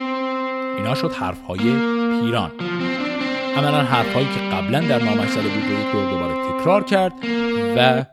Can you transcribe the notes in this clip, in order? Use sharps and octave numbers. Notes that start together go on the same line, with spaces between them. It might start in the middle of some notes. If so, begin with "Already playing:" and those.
Already playing: C4
A#3
F3
C4
D4
C4
A#3
G3
A#3
A#3
C4
C4
D4
C4
A#3